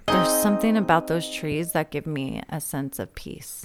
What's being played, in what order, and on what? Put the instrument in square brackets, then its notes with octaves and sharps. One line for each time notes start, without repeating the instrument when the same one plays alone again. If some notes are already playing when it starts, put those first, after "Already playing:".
[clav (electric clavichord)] C4 D#4 G#4 [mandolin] D#5